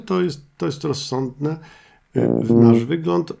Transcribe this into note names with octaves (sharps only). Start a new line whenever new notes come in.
A#1
A#2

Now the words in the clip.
to jest, to jest rozsądne. Y, nasz wygląd